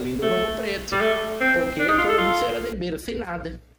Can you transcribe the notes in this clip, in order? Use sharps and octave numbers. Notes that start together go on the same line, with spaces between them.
A3
G3
A3
C4
D4
D#4
F4
A4
F4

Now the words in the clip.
do? Povo Preto. Porque todo mundo será de beira, sem nada.